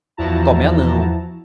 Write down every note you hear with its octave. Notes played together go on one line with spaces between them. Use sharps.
E2 F3 E4 F#4 A5 A#5